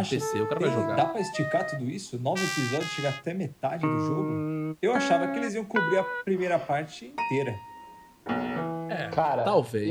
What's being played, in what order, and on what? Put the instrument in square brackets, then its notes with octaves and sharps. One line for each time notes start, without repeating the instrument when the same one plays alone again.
[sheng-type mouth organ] A4
E4
A5
D#5
[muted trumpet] G4
G#4
[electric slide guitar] D#3
C#4
B4
[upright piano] A#5 D#7
F#1 B1
E3